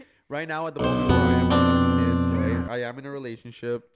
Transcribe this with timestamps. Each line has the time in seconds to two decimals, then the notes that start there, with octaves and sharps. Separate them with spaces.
0.79 B1 C5
1.09 F2 B2 B3
1.51 C4 D4